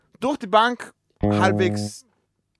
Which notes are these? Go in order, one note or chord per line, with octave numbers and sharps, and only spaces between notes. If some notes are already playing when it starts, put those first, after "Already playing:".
G#2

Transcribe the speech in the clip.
durch die Bank halbwegs